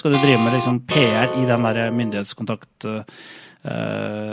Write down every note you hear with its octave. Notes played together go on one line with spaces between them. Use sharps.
F4 G4
F#4 A4 C5 D#5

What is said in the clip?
Skal du drive med liksom PR i den der myndighetskontakt eh,